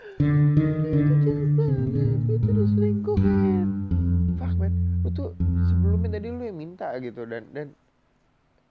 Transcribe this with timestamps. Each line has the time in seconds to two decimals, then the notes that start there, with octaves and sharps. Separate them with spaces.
0.20 D3
0.57 D#3
0.93 D3
1.30 D3
1.68 C3
1.78 A#2
1.87 C3
1.95 D3
2.05 A#2
2.43 G#2
3.17 G2
3.91 F2
4.28 F2
5.40 F2